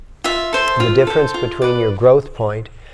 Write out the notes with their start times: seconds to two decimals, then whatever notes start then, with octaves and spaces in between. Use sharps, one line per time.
0.24 F4 E5
0.53 A4 C5
0.80 F4
1.07 A4 C5
1.34 F4
1.62 B4 D5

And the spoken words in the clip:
The difference between your growth point